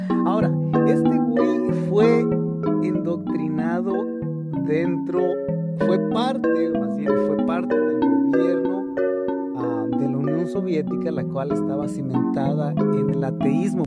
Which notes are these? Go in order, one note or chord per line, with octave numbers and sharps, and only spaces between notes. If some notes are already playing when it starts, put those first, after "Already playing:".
Already playing: F#3
B3 E4
D#3
A#3 E4 B4
B3
D#4 F#4 C#5
E3
A#3 E4 G#4
E3
G#3 D#4 G#4
F#3
B3 D#4
A#3
E4 B4
D#3
F#3 C#4
C#4
G#4 C#5
E3
G#3 D#4 A#4 C#5
A#3
E4 B4
G#3
D#4 G#4 C#5
B3
D#4 A#4 C#5
C#4
F#4 B4
C#4
F#4 A#4 C#5
C#4
E4 B4
B3
F#4 C#5
F#3
B3 F#4
E3
G#3 D#4 G#4
F#3
A#3 C#4 E4
D#3
G#3 D#4 G#4
E3
G#3 B3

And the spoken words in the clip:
Ahora, este güey fue endoctrinado dentro, fue parte, más bien fue parte del gobierno ah, de la Unión Soviética, la cual estaba cimentada en el ateísmo.